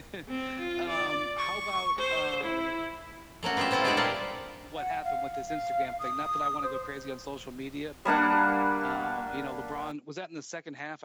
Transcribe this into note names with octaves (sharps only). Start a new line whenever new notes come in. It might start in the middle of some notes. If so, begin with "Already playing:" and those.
C4
F4
D5
C#6
C5
E4
A3 A#3 C#4 F#4
B3 F4 G4 B4 E5
C4 E4 F4 A4 B4
G#3 D4 G4 D5 E5 F#5
A#2 G3 A#4 F5 A5
F#5
F5
F5
D#6
C5
G3 A#3 D4 F#5